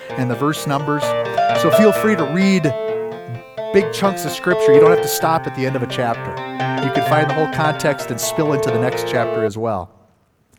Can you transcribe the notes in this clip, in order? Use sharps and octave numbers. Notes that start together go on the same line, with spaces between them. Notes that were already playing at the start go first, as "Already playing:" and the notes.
Already playing: C5
A#2
G3
A#2
D4
A#2 D5
G3
F5
A#2
D5
D4 E5
A#2
G3
C4
A3
A#2
F3
C4
A3
A#2
F3
C4
A3
A#2
G5
F3
C3
C4
C3
G3
C3
C4
C3 G5
F5
G3
F5
C3
G5
C4 G5
C3
F5
G3
A#2 E5
A3
A#2
F3
A#2
A3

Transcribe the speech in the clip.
and the verse numbers. So feel free to read big chunks of scripture. You don't have to stop at the end of a chapter. You can find the whole context and spill into the next chapter as well.